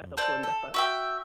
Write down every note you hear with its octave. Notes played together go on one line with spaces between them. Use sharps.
A4 C5 D5
A4
F#4 E5 G5